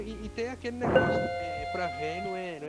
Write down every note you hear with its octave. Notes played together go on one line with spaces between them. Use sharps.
C5 F5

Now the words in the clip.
e, e tem aquele negócio, é, pra velho não é, não